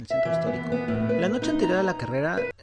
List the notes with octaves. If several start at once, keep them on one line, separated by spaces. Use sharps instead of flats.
E5
E3
B3
B3
A2
B4
D#4
A#5
B4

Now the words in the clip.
el centro histórico. La noche anterior a la carrera